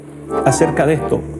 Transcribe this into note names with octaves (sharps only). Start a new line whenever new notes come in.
D3 G#3 A#3 C#4 G4 A4
G2 D#3 E4 F#4 G5
G2 B3 D4 A#5
E2 G#3 C4 C#4 F#4
C#3
D3 G3 A#3 G4